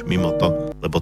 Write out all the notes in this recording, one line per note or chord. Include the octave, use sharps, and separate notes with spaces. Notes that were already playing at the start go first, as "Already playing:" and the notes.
Already playing: A#3
D#3 D5
D#3